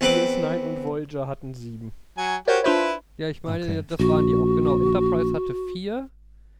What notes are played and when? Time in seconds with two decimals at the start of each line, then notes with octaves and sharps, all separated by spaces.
0.01 E2 C4 B4 B5 D6
2.18 F#3 G#5
2.48 F#4 G4 A#4 C5 C#5
2.64 D4 E4 F4 B4 C5
3.99 A#1 F#4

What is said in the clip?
äh, DS9 und Voyager hatten sieben. Ja, ich meine, Okay. das waren die auch, genau. Enterprise hatte vier,